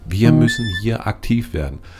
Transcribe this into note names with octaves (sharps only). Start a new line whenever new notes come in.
D#3
A6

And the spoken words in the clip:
Wir müssen hier aktiv werden.